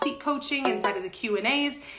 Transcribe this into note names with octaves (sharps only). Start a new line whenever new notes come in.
C#5
F#3
B4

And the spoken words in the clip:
seat coaching inside of the q&a's